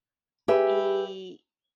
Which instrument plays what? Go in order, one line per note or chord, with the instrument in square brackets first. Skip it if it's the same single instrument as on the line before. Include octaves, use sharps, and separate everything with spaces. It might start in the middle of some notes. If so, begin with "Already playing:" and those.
[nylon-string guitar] G4 G#4 B4 E5